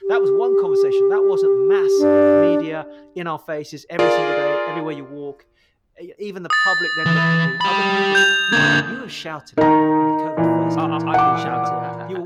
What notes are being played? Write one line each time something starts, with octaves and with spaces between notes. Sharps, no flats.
G4
D4
F4 G#4 A#4 D5
D#6 A6
E3
G4 B5
G6 F7
D3 A#3 G#6
D#3 D#4 A#4 A#5
A#2 E3
F#5 D6